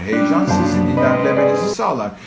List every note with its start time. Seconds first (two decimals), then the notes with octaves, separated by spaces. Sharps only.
0.12 G3 C#4 D4
0.47 C2 F#2 F#3 A#3 B3 D4 C5 A5
0.97 G#2 C4 B4 D#5
1.37 G#4 D5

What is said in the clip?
Heyecan sizin ilerlemenizi sağlar.